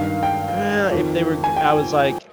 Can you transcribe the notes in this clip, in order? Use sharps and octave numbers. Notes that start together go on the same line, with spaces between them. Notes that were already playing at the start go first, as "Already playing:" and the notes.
Already playing: G2 D#3 F5
G5
F2 D#3
G#5
G5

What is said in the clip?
eh, if they were, I was like,